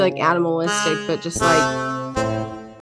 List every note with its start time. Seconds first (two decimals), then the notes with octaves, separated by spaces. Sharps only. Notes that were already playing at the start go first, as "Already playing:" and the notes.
Already playing: C#3
0.66 G#3
1.36 A2
1.41 C3 A3
2.16 A2 C4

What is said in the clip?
like animalistic, but just like